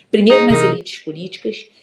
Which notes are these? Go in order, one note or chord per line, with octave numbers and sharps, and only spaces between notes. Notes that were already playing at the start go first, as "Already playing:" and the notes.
D#4 G#4
C3 E3 D#4 A#4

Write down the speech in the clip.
Primeiro nas elites políticas